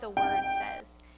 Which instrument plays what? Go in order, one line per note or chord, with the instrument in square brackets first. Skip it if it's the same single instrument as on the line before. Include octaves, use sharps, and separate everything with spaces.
[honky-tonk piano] G5